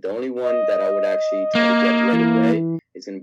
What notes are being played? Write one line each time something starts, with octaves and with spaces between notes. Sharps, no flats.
D#5
A#3
E3